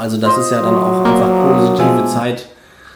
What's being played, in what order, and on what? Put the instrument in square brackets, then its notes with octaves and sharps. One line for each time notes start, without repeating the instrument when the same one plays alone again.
[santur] F4 C5 D#5
[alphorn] F#3
[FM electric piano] A#3 [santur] D5
[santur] D4 D#6
[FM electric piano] B2 F3 G#3 [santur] E5 G#5 A5